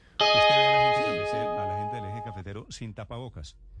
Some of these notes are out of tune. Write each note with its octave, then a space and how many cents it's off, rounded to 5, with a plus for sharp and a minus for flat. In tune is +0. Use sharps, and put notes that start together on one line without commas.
G#4 +10 D#5 +0